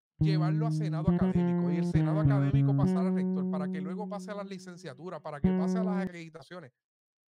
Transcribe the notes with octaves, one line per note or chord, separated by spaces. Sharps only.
D#3
F3
F#3
F3
D#3
C#3
C#3
F#3
F#3